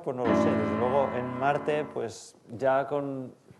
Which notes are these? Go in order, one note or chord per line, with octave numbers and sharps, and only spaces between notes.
F#2 A2 E3 D4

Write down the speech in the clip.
Pues no lo sé. Desde luego en Marte, pues ya con